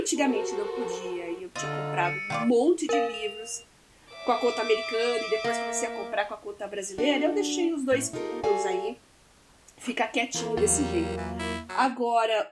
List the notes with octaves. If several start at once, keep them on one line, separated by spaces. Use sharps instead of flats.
F#4 G4 A4 A#4 C5
D3 D#4 F4 E6 A6
A6 C#7 D#7
D#3 F4 D5
A#4 F5
F7
E5 D6
A#3
D4 F#4 A4
A2 C#4
D#4 F4 G4 A4 A#4
F#4 G4 A4 D5 F5 G#5
F2 E3 A#3
E2 F#3 G3 F4
E3
E4
F#3 E6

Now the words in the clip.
antigamente não podia e eu tinha comprado um monte de livros com a conta americana e depois comecei a comprar com a conta brasileira, eu deixei os dois Kindles aí ficar quietinho desse jeito. Agora,